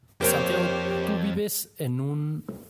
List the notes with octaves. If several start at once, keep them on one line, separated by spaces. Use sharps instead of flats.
F2 A#3 G4 A#4 C5 C#5 G5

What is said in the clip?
Santiago, tú vives en un